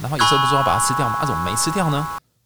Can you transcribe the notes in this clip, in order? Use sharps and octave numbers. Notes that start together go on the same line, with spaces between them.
G#5 B5 C#6 E6 F#6 G#6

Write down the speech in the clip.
然后野兽不是说要把它吃掉吗？啊，怎么没吃掉呢？